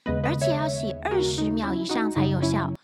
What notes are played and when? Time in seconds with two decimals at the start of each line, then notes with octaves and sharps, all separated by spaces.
0.06 D#2 C#3 G#3 B3 B4 D#5
0.24 B4 D#5
0.41 C#5 E5
1.07 G#4
1.11 F#4 A#4
1.38 D#4
1.63 C#4 E4
1.89 D#4 F#4
2.16 F#2 C#3 F#3 D#4
2.42 C#4 E4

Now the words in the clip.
而且要洗二十秒以上才有效。